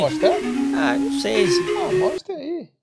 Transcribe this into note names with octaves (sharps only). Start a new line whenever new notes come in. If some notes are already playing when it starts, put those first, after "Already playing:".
D#4
F#4
G#4
B3
C#4
F#4
F4
G#4
F#4